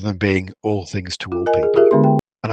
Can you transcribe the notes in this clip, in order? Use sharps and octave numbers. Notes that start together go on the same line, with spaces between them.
F4
A#4 D#5 G#5
G#4
F4 G4 G#4 A#4 E5
D3 G#3 B3 D4 C6
G5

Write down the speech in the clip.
than being all things to all people. And